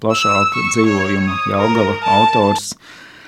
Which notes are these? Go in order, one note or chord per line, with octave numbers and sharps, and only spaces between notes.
E6
C#6
C#5
D#6
A#4
A5